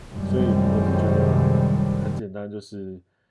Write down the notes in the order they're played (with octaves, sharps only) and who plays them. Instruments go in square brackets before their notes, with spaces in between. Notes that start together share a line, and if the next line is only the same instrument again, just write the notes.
[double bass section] F#2 A2 C3 D#3 G3 G#3